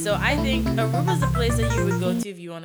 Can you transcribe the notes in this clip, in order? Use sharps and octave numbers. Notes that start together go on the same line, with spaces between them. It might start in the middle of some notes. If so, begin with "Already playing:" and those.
Already playing: E3
C2
D4
A3 E4
E4
C3 E4
E4
E3 F4
A4
C2 C5
E5
A#2 D5
D5
A#4
F3 C5
A#4
A#3